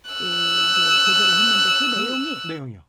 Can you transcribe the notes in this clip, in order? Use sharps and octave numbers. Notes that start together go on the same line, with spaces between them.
E6 F#6